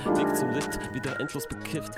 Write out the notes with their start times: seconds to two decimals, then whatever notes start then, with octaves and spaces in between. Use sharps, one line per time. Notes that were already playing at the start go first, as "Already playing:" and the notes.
0.05 E3 G3 A3 D4 D#4 F4